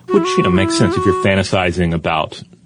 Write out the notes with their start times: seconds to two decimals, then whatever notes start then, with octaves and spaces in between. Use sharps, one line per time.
0.08 F#4
0.17 E4
0.24 F#4
0.51 F#4
0.56 E4
0.93 G4
0.97 F#4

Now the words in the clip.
Which, you know, makes sense. If you're fantasizing about